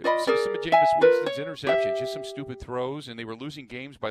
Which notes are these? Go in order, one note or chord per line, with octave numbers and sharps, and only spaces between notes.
F4 D5 D#5 B5
G#4 A#4 D5
E5 G#5
F4 A#4 B4
C#5
G4 E5